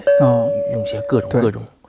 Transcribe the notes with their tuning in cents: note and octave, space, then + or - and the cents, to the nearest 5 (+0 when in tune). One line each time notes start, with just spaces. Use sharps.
C#5 +45